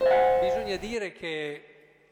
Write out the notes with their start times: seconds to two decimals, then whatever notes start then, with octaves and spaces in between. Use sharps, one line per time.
0.01 C5
0.06 E5
0.11 F#5